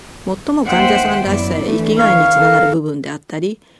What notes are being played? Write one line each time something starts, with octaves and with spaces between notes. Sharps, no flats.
D#2 C5 E5 F#5 G5
F#2 B3 E4 D5
D3 E3 A3
C#5 F5
A4 A#4